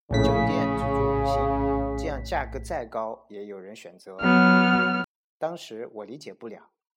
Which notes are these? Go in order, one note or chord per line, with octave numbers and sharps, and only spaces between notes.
A#1 A2 C#3 B6
F#3 B3 F6